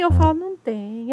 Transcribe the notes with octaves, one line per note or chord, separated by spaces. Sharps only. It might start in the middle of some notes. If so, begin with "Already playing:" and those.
F2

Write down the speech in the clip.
Eu falo, não tem.